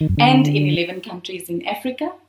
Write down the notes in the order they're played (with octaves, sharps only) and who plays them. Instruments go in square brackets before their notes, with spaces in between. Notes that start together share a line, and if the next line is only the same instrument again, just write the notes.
[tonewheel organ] D#3
F#2
D3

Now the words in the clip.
and in eleven countries in Africa.